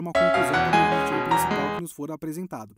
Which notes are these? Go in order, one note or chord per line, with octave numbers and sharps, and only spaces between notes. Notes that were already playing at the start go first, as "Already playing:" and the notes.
C#4 E5
B2 F5
E2 F#5
G#3 G#5
C#4
B2
E2 A#5
G#3